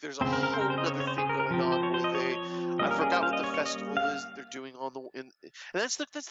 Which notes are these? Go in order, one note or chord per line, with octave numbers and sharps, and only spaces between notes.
C#3 F3 C4 C5
A#4
A#4
C5
A#4
C5
D#5
C#5
C#5
C5
G#4
A#4
A#4
F3 C4
C5
C#5
C5
D#5
C#5
C#5
G3 A#3 C#4 D#5
A#4
G#4
C5
F5
D#5
C#5
C#5
D#5
F5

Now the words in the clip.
There's a whole nother thing going on where they, I forgot what the festival is they're doing on the, in, and that's the that's